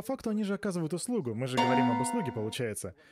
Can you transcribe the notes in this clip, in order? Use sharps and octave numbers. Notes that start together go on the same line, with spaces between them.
B3 F5 A#5